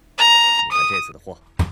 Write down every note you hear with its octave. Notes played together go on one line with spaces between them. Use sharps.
A#5
D#6